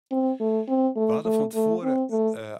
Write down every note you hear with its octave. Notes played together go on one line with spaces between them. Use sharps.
C4
A3
C4
A3
A3
A3
C4
A3